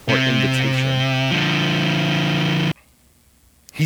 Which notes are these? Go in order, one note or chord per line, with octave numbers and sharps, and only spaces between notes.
C3
D3 F3